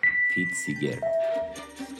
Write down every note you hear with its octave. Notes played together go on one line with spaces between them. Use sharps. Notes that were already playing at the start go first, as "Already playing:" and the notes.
B6
E5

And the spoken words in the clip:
پیت سیگر.